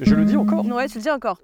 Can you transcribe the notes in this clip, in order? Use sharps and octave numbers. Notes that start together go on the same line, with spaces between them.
G#3